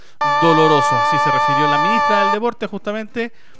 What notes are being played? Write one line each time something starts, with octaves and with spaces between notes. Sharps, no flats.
D5 A5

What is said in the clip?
doloroso. Así se refirió la ministra del Deporte justamente